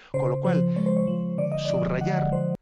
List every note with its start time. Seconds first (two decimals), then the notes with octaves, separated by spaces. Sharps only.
0.14 C#3 C5
0.44 F3 C5
0.76 G#3 C#5
0.86 C5
0.97 C#5
1.07 F3
1.38 D3 D5
1.52 D#5
1.65 F3 D5
2.01 D3 F#5
2.17 F#5
2.32 F3 C5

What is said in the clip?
Con lo cual, subrayar,